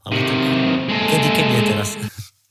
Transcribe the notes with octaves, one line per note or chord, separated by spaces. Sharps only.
C3 D#3
G#3 A4